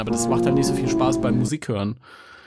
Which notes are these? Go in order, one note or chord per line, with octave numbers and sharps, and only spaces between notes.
A#2 F4
F3
C#3
F#3
A2 E4
F#3
G#2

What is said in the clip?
Aber das macht halt nicht so viel Spaß beim Musikhören.